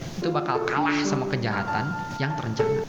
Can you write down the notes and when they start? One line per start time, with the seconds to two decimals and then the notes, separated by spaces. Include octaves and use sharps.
0.22 F4
0.55 A4
0.76 D3
1.04 G3
1.53 F6
1.68 A5
2.30 A5
2.59 A4